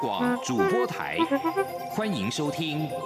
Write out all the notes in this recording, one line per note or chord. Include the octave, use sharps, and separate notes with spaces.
B3
G4
F#4
E4
C#4
E4
G4